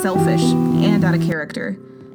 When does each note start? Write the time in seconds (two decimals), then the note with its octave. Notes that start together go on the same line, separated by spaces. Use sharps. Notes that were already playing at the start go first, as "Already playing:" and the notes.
Already playing: F#4
0.15 E3 G4
0.42 B3
0.70 E3
0.97 E3